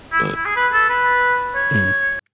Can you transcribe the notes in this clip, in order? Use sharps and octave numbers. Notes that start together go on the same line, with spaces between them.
E4
E4
G#4
B4
A4
B4
C#5